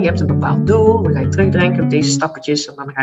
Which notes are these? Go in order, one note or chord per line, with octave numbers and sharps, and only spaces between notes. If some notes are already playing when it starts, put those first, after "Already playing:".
Already playing: F#3
F#2
D3
D3
F#2
F#2
D3
F#2
C#3 G#3
C#3 A#3
C#3 B3
C#3 C#4